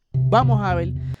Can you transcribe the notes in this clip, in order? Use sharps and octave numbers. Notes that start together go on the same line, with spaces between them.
C3
C3
E2
C3